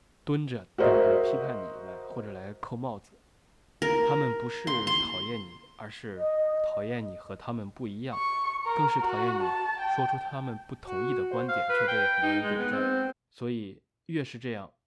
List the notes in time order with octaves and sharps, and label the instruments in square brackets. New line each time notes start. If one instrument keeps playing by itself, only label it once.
[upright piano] F#4 A#4 C5 D#5 E5
[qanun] A#4
C6
C6
[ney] D#5
[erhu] C#6
A#4
F#4
A5
G5
[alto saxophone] F#4
C5
F5
B4
G5
D#4
G#3
B3
C4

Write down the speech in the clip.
蹲着等着批判你来，或者来扣帽子。他们不是讨厌你，而是讨厌你和他们不一样，更是讨厌你说出他们不同意的观点却被很多人点赞。所以越是这样。